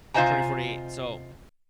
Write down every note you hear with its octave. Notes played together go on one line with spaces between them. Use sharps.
C3 F4 C5 D#5 G#5 A#5